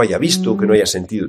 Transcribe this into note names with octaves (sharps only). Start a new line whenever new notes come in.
F#3
G3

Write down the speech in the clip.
haya visto, que no haya sentido.